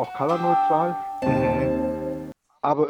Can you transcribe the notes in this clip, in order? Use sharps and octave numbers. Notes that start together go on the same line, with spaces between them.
F#4
D4 G4 E6
D#2 C4 A5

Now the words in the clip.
auch colorneutral. Mhm. Aber